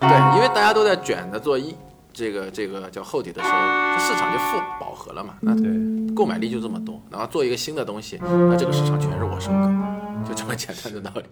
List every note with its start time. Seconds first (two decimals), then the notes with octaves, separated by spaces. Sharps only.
0.01 C#3 C4 F#4 A#5
3.38 D4 F#4
5.43 A3
8.22 F3
8.63 D3
9.03 F#2
9.44 G3
9.80 G#3
10.16 A2